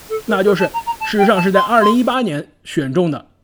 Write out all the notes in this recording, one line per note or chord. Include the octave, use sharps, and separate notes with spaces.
A4
A#4
A#4
A5
A#5
A#5
A5
G5
A5
C6
C6